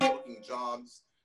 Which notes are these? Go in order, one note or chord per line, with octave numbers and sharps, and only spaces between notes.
C4